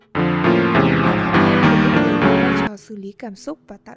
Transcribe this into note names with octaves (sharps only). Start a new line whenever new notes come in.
F2 D3 F3
A2 F3 A#3 C#4 F4
E2 C3 E3 G#3 C#4
A1 G#2 F3
G1 G2 E3 G3 B3
D#2 D#3 G3 A#3
A2 F3 A#3 D4
C#2 C#3 F#3 A3 C#4